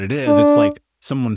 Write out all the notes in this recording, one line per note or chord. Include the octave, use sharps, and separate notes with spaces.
D4